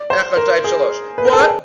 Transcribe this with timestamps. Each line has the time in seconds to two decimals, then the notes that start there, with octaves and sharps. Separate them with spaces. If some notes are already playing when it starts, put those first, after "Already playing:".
Already playing: D5
0.10 C5
0.37 A#4
0.64 G#4
1.18 B4
1.25 A#4
1.33 A4
1.40 G#4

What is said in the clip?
Echad, shayv, shalosh. What?